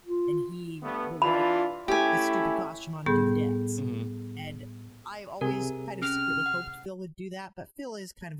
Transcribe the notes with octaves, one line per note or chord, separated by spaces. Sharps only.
F4
G2 A3 B3
E3 D4 F4 B5
A3 C#4 E4 G4 G#5
A2 G3 B3 G#4 G6
C2 C3 G#4 A#4
C#4 F6
F#5